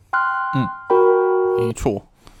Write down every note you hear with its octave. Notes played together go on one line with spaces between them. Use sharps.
G5 C6 F6 F#6
F#4 A#4 G5 B5